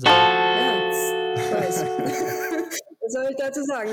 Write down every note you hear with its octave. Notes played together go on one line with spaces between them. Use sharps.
D#3 F3 F#4 A4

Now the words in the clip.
sein. Ja, ich weiß. Was soll ich dazu sagen?